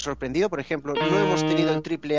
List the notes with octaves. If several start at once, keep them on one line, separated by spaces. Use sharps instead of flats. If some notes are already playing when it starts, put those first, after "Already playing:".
D#3 A#4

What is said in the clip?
sorprendido. Por ejemplo, no hemos tenido el triple